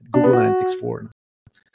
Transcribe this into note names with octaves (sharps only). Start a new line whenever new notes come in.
D4
B3
F#4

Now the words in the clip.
Analytics 4.